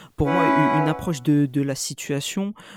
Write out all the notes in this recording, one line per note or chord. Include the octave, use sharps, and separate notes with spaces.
C#4 E4 B4 F#5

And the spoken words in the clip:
pour moi une approche de, de la situation